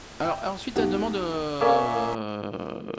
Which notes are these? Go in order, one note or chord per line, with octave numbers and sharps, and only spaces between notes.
G5
B1 G4 F#5
A#3 C#4 A4 D5 E5